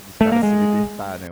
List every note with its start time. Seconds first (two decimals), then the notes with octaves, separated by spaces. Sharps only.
0.21 A3
0.32 A#3
0.43 G#3